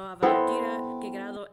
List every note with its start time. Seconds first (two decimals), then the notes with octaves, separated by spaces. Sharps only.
0.23 B3 C4 E4 A4